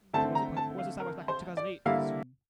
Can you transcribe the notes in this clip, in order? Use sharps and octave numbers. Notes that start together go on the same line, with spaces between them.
D3 A3 C4 E4 A5
A#5
A5
F5
A#4
C5
D5
D3 G3 A#3 E4 F5